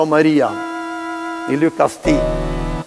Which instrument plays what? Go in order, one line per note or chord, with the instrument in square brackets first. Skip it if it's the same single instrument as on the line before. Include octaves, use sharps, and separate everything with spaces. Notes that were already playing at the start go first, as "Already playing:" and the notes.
[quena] E4 [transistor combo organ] F5
[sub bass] D#1 [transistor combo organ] D3 E3 B3 [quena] F#4 [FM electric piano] C#5 D#5